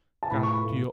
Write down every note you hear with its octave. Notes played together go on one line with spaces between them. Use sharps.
A5
A2 B5
C#6
B5
A3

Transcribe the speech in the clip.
kadya